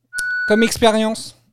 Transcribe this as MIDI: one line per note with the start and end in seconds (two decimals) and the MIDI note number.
0.13 0.63 90